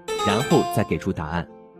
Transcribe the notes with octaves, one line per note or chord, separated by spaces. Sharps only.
A4
G#4
A4
G5
F4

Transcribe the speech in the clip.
然后再给出答案。